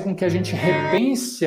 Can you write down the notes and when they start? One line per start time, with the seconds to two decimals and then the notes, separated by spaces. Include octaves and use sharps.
0.24 G#2
0.60 D3 D#4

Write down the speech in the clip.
com que a gente repense